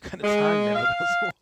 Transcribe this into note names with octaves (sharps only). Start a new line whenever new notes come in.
G#3
F5